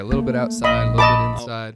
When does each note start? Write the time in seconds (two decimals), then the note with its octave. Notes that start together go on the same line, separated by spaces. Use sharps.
0.11 A3 A#3
0.64 A#1 D#5 B5
0.98 D#5 A5 B5 D6